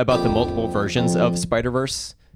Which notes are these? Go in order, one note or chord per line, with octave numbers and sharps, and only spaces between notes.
A#1 F2 G4 B5 D6
F2